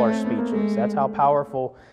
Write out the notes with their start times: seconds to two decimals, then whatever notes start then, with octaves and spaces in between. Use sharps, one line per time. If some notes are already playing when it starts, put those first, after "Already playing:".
Already playing: A3 C#4
0.11 C4
0.25 B3
0.38 A#3
0.52 G#3 A3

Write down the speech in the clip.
our speech is. That's how powerful